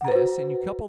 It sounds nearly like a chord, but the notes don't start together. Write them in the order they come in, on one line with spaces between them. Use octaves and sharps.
F#5 A#5 B4 C5 F#4